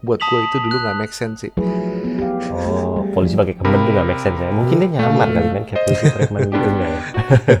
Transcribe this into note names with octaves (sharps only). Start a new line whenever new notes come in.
A5 D#6 B6 F7 F#7
F#6
F3 F#3 A3 E4 G#4 B4
B3
G4 F5
A3 G#4
G3
F3
C3 A#4 B5
A3 F5
C5 D#5
G2 B3 D4 G4
F#4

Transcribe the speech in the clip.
Buat gue itu dulu nggak make sense sih. Oh, polisi pakai kemben tuh nggak make sense ya. Mungkin dia nyamar Mm-mm. kali men kayak polisi preman gitu enggak ya?